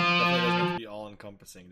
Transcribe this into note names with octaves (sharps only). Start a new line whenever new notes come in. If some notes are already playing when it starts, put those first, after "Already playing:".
Already playing: F3